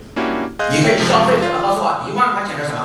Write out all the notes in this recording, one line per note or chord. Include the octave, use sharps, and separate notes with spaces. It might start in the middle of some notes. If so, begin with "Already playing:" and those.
A#3 C#4 D4 E4 F#4 G4
G#4 D#5 F5 C6 F#6 G6
A#4 C#5 E5 G5
F#2 C3 F3 G#3
F4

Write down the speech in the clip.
你可以消费什么？告诉我，一万块钱的什么？